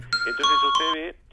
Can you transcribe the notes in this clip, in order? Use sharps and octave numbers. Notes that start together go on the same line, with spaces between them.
F6
C#6
C6